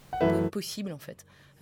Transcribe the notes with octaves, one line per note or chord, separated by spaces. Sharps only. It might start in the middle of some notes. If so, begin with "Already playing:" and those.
F#5
F#2 E3 A3 B4 E5